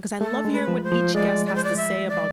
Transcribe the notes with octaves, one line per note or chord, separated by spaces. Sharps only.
A3 A4
G#3
B4
F3
C5
F3
G#3 D5
D5
C5
D5
E5
D5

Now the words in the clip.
because I love hearing what each guest has to say about